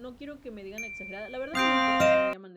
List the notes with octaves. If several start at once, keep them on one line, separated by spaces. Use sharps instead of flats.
D7
C4 F5 D#6 G6 D7
D#5 F6 D7 E7